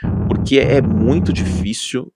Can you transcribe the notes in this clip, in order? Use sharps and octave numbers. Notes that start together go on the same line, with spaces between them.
A#1 E2 G2
D1 B2 D3
G#1 F2 E3 G3
G1 E2 F#3